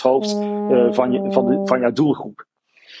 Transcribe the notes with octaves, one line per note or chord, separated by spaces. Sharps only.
G#3
G3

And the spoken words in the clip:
hoofd uh, van, je, van, de, van jouw doelgroep.